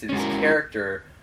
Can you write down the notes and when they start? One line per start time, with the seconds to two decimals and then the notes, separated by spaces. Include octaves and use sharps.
0.09 C#4
0.13 G#3
0.16 F#4
0.19 A#4
0.23 E4